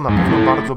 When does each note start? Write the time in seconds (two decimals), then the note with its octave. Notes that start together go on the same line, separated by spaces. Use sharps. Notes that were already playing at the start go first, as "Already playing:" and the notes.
0.09 G#2
0.16 F2
0.23 C3
0.30 A2